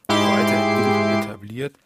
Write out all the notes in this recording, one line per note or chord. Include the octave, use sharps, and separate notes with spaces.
G#2 G#3 E4 G4 C6 D6